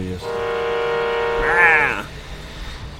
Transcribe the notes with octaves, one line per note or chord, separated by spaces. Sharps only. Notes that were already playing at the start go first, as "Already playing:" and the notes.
G3 G#3 F#4 A#4